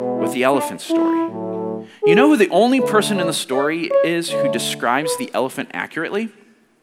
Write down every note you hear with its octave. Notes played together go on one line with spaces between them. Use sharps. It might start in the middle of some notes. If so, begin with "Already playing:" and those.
Already playing: B2 G#3 B3
E4
D4
E4
A2 F#3 A3
G#4
D3 A3 B4
C#5
D5
C#5
D3 A3 C#5
B4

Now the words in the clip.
with the elephant story. You know who the only person in the story is who describes the elephant accurately?